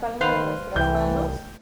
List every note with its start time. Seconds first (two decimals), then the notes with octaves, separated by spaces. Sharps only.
0.21 D#3 B4 C5 F5
0.76 C2 E3 G5 G6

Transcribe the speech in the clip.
palma de nuestras manos